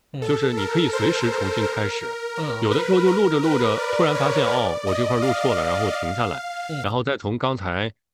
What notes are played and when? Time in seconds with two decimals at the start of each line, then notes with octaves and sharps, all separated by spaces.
0.22 A4
0.57 A#4
0.93 C5
1.64 A#4
2.36 A#4
2.71 B4
3.07 A#4
3.43 B4
3.78 D5
4.15 C#5
4.51 D5
4.87 D#5
5.22 F5
5.93 F5